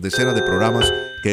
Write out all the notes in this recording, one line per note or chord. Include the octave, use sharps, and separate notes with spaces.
C3 F#4 G#4 G6
F#7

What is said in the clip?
decenas de programas que